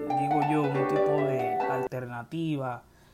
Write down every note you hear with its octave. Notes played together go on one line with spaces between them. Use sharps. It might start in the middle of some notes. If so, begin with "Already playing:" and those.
Already playing: D4 A4
G5
F#5
A5
B4
D4 G4 B4 C#5
D5
E5
F#5
C#4 G4 B4 A5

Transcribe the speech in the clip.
digo yo, un tipo de alternativa,